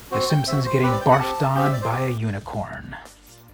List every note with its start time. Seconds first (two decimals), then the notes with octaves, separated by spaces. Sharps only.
0.11 C4 F#4 C5
0.30 G5
0.47 C4 F#4 E5
0.65 C5
0.83 G4 B4
0.86 C4
0.92 D5
1.01 G5
1.11 F#5
1.19 C4 G4 A5
1.55 C4 G4 G5
1.64 E5
1.73 D5
1.82 C5
1.91 C4 G4